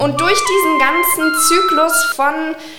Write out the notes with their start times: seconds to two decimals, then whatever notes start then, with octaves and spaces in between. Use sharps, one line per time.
0.17 D6
0.46 B5
0.51 C6
1.20 F6
1.37 E6
1.90 F6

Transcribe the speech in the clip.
Und durch diesen ganzen Zyklus von